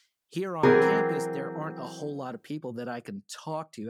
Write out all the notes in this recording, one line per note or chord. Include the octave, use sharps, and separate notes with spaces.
E3 F#3 C4 G#4 A#4